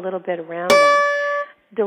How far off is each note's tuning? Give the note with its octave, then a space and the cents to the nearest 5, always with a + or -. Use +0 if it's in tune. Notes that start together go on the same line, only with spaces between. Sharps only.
D5 -30